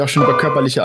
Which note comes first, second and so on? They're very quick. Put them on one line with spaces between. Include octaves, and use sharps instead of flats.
D6 B4 C6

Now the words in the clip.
auch schon über körperliche